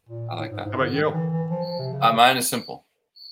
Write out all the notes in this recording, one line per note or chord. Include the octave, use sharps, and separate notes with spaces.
A#2
A2
G#2
G#2
D3
D#3
E3
E3
F3
F3
C3
C#3